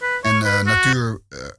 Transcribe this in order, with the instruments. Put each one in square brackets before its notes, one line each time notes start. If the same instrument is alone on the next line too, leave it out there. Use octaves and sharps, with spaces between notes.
[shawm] B4
C#5
B4
F#4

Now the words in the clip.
En eh, natuur eh,